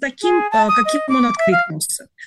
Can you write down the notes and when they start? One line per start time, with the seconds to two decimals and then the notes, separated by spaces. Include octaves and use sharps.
0.22 G#4
0.51 A5
0.68 D#6
0.85 D#5
1.09 D6
1.38 E5
1.51 F5